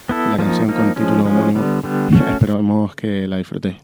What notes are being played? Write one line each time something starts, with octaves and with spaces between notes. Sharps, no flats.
B3 E4 A4
F3 A#3 D#4
F3 A#3 D#4
F3 G#3 C#4
F3 G#3 C#4
D3 G3 B3
D3 G3 B3
A3 C#4 F#4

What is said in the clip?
y la canción con título homónimo. Esperamos que la disfrutéis.